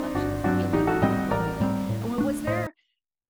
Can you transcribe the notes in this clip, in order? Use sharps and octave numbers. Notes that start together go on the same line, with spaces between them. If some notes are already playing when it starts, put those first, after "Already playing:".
Already playing: C4 D4 D#4
G1 D4 F#4
G2 F#3 C4 D4 F#4
A1 D#4 G4
F#4 A4
A2 G3 C4 D#5 G5
A1 A#4 D5
A2 G3 C4
A2
A3 D4
A2 C5 D#5